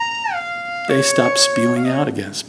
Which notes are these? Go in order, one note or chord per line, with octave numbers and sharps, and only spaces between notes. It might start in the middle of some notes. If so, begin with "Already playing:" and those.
Already playing: A#5
F5
C#5
F5
D#5
C#5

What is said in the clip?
They stopped spewing out against